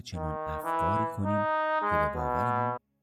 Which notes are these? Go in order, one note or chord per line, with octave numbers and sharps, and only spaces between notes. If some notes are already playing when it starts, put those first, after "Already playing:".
D#3
E3
D#4
G#3
B2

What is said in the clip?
چنان افکاری کنیم که به باورمون